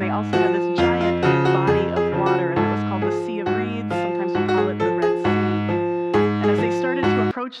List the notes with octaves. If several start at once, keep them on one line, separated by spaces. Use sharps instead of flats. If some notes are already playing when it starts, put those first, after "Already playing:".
Already playing: G#2
F3 F#4
F2 F4
F4
C#3 F3 F#4
F#4
F2 G#4
G#4
C#3 F3
F#4
G#2 A4
F3 G#4
G#2 F#4
F3 F4
G#2 F#4
F#4
G#4
F3 A4
G#4
G#2 F#4
F3
G#2 G#4
G#4
F3
G#2 F#4